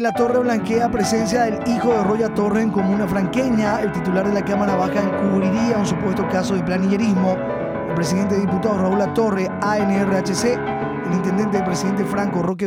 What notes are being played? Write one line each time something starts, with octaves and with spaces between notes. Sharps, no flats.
G5
B1 D5 F#5
A2
C#4
F#3
B1
A2
F#5
F#2 E5 G5
E3
C#4
A3 D5
F#2 E5
E3 F#5
G5
D2 F#5 A5
D3
A3
F#3
D2
D3
C#2 E5 G5
C#3
B3
E3
C#2
C#3
C#2 E5 G5
C#3
B3
E3
C#2
C#3
F#2 D5 F#5
D3 B4 D5
C#4 C#5
F#3 D5
C#5
F#2 B4 D5
D3
E1 C#5
D2
E1
D3
E1
D2
B4
B1 C#5
B2
C#4
G3
B1
B2
C#2 B4
C#5
C#3
C#5 E5
A3 B4 D5
E3 C#5
C#2 C#5
C#3 B4 D5
G1 B4 D5
F#2
F#3
D3 E5 G5
G1
F#2
F#2 F#5 A5
D3
A3
F#3
F#2
D3
C#2 E5 G5
C#3
C#2
E3
C#2
C#3
D2 E5 G5
D3
B3
G3
D2
D3
D2 D5 F#5
C#3
B3
G3
D2
C#3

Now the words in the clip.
La Torre blanquea presencia del hijo de Roya Torre en comuna franqueña. El titular de la Cámara Baja encubriría un supuesto caso de planillerismo el presidente de diputados Raúl Torre, ANRHC, y el intendente del presidente Franco Roque